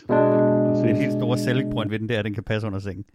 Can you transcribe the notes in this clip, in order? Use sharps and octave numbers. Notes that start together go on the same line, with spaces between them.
B2 G#3 D4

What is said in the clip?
har købt dengang. Præcis. Det helt store selling point ved den der, den kan passe under sengen.